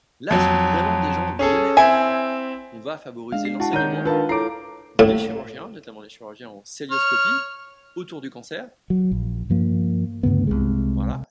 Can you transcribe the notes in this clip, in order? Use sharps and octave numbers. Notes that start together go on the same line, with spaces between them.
F2 F#3
C#4 G#4 A4
C4 E4 E5 G#5
G#3 D4 F5
C7
E4 F#4 A5
D#3 C#5 D5 F#5 A#5 G6 D#7
D4 D#4 F4 A#4 B4 F5 A5
E4 A4 C#5 A#5 D6 C7 D7
A2
C#5 F6
F#3
A#1
G2 F3 A#3
D2 G2 C#3 B3
C2 C3 G#3